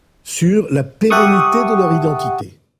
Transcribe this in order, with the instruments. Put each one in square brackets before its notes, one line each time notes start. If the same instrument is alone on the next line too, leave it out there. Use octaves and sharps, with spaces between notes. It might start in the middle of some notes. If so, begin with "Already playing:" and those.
[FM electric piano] G4 E5 F#5 A5 C#6 D#6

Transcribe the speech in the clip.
sur la pérennité de leur identité.